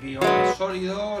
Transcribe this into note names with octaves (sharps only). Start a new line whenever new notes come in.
F#3 G#3 B3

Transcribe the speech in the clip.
guion es sólido,